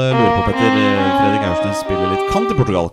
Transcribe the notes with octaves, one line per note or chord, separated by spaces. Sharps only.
A#3
C4
C#4
D#4
G4